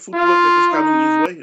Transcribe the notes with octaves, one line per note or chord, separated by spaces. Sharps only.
F4
D#4